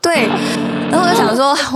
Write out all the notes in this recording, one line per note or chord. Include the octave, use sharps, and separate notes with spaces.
F#2 D3 A#3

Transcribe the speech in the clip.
对。然后我就想说，